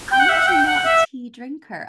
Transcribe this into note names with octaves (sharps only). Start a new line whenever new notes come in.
G5
F#5
E5
F#5
G5
F#5
E5